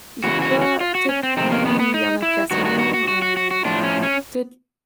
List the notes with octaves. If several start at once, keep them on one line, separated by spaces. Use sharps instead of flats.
E2 C#3 E3 F#4
F#4
F#4
F4
F#4
C#4
C4
F2 C3 D#3 C4
A#3
B3
B3
D#4
E4
G2 D#3 F#4
F#4
F#4
F#4
F#4
F#4
F#4
F#4
A2 F3 D4
C#4
C#4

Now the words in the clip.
J'ai pas tout mis en application, euh, tout